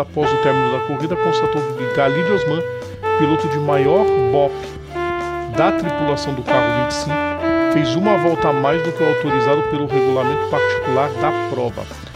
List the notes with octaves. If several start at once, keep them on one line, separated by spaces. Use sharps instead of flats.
A4
A4
B4
A4
G4
F4
E4
D4
D4
D4
E4
F4
A4
B4
B4
A4
G4
A4
B4
A4
F4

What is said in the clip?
após o término da corrida, constatou que Galide Osman, piloto de maior BOP da tripulação do carro 25, fez uma volta a mais do que o autorizado pelo regulamento particular da prova.